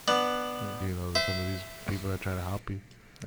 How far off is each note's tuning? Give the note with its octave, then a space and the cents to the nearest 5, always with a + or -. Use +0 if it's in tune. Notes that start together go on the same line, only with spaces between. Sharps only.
B3 +0 D4 +15
C5 -35 E5 +0